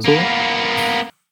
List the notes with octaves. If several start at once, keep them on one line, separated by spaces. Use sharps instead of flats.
A#3 B3